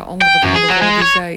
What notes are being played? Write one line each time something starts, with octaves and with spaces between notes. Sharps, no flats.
G5
F#2
G#4
F#3
G#3
C#5